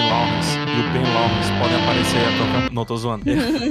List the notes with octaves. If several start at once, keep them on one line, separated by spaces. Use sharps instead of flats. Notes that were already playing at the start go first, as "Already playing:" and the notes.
Already playing: D4
E2
E2
D3
D3
E2
E3 F4
G2
G2
E3 E4
E3 D4
C4
G2 C4
D4
D3 C4
G2